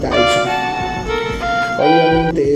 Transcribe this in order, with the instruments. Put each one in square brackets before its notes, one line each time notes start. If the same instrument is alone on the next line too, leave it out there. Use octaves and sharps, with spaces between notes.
[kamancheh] D5 F5
F#4 A5
A4 A#4
F5
B4 G5